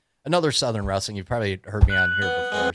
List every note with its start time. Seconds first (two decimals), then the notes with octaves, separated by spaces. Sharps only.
1.90 F#6 F#7
2.22 B3
2.52 G#3 B3 C4